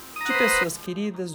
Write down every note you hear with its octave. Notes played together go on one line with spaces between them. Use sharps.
B4 C5 F#5 A#5 D#6